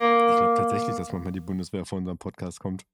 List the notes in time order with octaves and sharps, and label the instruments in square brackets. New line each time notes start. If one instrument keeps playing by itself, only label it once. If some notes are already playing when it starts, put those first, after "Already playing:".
Already playing: [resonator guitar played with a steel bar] A#3